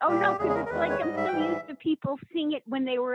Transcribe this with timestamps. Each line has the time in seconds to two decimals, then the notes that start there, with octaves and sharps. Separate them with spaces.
0.08 A#2 G3 G4
0.39 E2 C#3 G#3 G#4
0.49 G#4
0.55 A#4
0.65 A#4
0.70 E2 D#3 G#3 B4
0.90 C#5
1.01 G#2 G3 D#5
1.17 E5
1.28 G#2 E3 G3 G5
1.39 E5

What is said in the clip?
Oh, no, because it's like I'm so used to people seeing it when they were